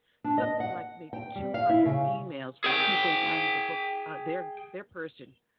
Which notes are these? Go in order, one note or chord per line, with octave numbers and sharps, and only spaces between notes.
D4
D#5
F#5
G5
G3
F5
E4
C#3
G#4 G5